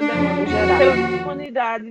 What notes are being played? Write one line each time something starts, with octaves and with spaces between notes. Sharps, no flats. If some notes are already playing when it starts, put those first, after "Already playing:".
Already playing: D4
F2 C#3 F3
E2 C#3 F3 F#4
D#2 D3 F3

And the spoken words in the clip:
demanda gerada pela comunidade